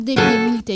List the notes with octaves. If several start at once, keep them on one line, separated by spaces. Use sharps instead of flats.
D#2 C#3 F#3 A#3 C#4 A4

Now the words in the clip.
depye milite